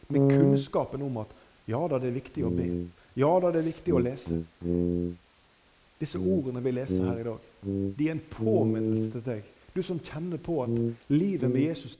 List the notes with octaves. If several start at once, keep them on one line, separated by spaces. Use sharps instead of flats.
C#3
F2
F2
E2
F2
F#2
F#2
G2
A2
A#2
B2